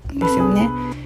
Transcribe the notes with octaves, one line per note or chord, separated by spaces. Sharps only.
C#4
A4 B4
C4
G#4
B3